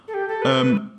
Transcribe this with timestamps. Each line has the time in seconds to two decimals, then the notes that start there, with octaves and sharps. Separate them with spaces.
0.07 A4
0.13 G4
0.28 A4
0.41 B4
0.56 B4